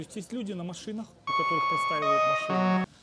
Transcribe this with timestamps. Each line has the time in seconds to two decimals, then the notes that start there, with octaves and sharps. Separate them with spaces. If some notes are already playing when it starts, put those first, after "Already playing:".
1.27 C#6
2.02 D#5
2.50 F#3